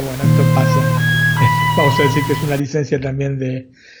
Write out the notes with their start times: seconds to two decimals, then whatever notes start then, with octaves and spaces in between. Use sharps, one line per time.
0.23 A#2 D#3 C5
1.00 G#6
1.41 B5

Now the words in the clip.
Bueno, esto pasa. Vamos a decir que es una licencia también de,